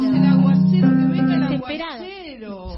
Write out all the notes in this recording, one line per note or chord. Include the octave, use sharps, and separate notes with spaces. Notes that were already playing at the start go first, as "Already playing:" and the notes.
Already playing: C4
F#2 D#3 F#3
C4
C4